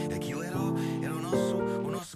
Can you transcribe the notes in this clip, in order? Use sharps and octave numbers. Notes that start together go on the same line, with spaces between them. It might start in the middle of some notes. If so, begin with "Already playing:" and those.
Already playing: D3 F3 A3
C3 E3 A3
A#2 G3 A#3 C5
A#4